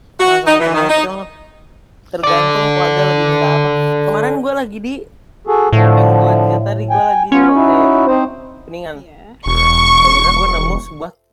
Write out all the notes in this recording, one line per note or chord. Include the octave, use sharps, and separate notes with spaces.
F#4
D#4
E3
D#3
D#4
A4 D5
F#4 G#4 A4
A2 D3 F3
G5 G#5
B3 C#4 F4
D#4 E4 F#4
C4 D#4 C5
E1 C#6